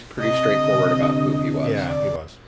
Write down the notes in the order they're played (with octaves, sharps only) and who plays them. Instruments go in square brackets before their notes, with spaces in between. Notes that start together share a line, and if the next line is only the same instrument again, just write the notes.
[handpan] C3 [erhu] D#5
[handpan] D3
C3
D3
[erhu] D5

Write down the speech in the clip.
pretty straightforward about who he was. yeah he was